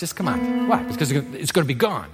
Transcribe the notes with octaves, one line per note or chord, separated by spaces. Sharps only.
A#3 B3